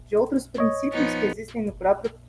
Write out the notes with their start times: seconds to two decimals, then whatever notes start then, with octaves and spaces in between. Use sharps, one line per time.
0.58 C#5 D#5
0.92 F3 B3 D#4